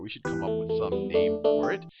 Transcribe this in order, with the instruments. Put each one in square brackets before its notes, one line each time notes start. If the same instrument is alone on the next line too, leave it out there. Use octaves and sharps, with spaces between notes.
[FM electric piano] E2 E3 G4 B4
A3
A3
G3 B3
A3 D4
A3 D4
G4